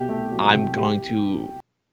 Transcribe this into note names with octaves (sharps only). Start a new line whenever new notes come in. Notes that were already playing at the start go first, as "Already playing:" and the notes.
Already playing: C2 B2 G4
A3
F#3
C2
G4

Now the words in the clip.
I'm going to